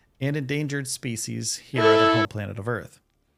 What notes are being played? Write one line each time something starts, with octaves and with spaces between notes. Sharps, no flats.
E4 A4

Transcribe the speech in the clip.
and endangered species here on our home planet of Earth.